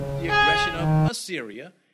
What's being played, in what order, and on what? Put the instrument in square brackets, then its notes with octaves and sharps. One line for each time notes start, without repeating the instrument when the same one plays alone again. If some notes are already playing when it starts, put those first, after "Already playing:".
Already playing: [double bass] C#3
[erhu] G#4
[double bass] D#3